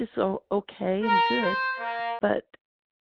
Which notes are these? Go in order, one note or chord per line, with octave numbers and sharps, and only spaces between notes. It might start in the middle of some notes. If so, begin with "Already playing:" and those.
A#4
C5
A#3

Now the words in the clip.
is okay and good, but